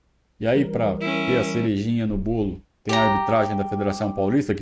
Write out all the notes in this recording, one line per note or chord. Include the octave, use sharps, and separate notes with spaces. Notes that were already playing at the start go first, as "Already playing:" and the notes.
E3 G3 A#4
C#4 E4
G4 A#5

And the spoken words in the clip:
e aí para ter a cerejinha no bolo tem a arbitragem da Federação Paulista, que